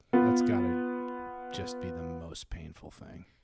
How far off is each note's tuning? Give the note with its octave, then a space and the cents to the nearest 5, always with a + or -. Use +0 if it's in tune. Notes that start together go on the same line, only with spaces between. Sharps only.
B3 +5 F4 +0